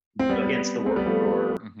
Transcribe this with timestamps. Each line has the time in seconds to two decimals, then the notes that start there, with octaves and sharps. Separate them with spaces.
0.19 C4
0.29 G3 B3
0.86 A3 C4
0.96 G3 B3
1.06 F3 A3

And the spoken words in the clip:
against the world, or mm-hmm.